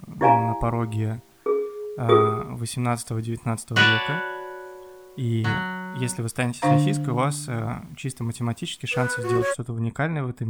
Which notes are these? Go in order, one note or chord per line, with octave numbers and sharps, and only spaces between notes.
E4 G4 D5 F5 G#5 A#5
G#4
F4 G4 G#4 D#6
F#4 B4 C#5 D5 A5
F#3
D3 D4 C5 F5 A#5
B4
F#4
C#5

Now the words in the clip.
на пороге 18-19 э, века, и если вы станете сосиской, у вас э, чисто математически шансов сделать что-то уникальное в этом